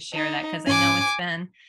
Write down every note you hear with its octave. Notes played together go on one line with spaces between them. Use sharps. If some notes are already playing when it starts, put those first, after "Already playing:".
D#4
G#2 C#4 G#5 D6